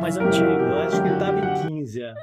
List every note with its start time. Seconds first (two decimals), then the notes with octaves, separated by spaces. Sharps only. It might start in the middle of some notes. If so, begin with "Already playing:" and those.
Already playing: F#2 C#3 E3 E5
0.20 A#4
0.24 F#2 C#3 E3 G4
0.41 F#4
0.59 G4
0.76 A#4
0.92 F#2 D3 G4
1.10 F#4
1.27 G4
1.43 F#5